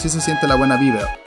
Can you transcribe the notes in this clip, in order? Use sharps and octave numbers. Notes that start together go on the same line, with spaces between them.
G#5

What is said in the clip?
sí se siente la buena vibra